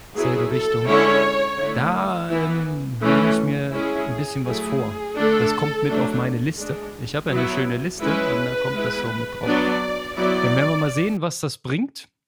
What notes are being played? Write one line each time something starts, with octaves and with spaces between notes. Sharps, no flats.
F#3 B3 E4 G#4
A4
D3 G#3 C#4 E4 C#5
D3 A3 E4
E3 B3 E4
E3 A3 C#4 E4
G#3 C#4 E4 G#4
F#3 A3 E4 G#4
D3 A3 D4 A4
F#3 A3 D4
G#3 D4
F#3 B3 E4
G#3 C#4 E4 B4
G#3 B3 E4
F#3 B3 D4 D5
F#3 B3 E4 D5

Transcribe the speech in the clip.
selbe Richtung. Da ähm, nehme ich mir ein bisschen was vor. Das kommt mit auf meine Liste. Ich habe ja eine schöne Liste und da kommt das so mit drauf. Dann werden wir mal sehen, was das bringt.